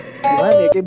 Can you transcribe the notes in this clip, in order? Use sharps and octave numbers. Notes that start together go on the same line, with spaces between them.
C#4
D4
D4